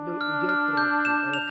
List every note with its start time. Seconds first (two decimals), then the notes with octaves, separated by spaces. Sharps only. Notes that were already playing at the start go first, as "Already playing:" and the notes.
Already playing: D4
0.21 F6
0.49 F6
0.77 G6
1.05 E7
1.33 F7